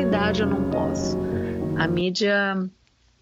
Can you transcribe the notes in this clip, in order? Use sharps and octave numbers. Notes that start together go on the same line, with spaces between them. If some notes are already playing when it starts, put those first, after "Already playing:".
Already playing: F#2 F#3 C#5
F1
C#3
D#2 D#5
F#3
F#1
D#3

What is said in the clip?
idade eu não posso. A mídia,